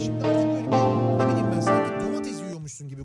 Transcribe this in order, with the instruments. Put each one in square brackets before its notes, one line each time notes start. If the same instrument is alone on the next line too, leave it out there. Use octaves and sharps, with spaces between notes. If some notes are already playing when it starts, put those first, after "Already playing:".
Already playing: [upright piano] A#2 [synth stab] D#3 A3 D#4
[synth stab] D#3 A3 D#4
[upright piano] C3
[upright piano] A#2 [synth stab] A3 C4 G4
[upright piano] G2
A#2
G2
[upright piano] G2 [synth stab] A3 C4 G4
[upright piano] A2
F3
[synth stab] A3 D4 G4 D5